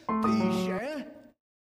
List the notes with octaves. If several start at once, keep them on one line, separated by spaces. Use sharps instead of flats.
A3 C6
A2 D#6
F#3
F#3